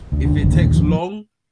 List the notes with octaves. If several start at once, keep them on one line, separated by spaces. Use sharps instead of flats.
D2
F#1 D3
A1 G2
D#2 A#2 D#3
F3